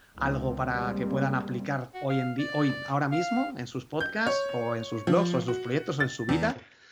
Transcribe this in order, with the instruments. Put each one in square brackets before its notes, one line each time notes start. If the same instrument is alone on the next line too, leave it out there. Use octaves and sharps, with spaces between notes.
[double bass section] C#2 D#3 F3 C4
G3 G#3 A#3 C4
[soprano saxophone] F#4
F5
D5
F5
[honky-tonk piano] G6
C#5
F3
F#4
A6
E2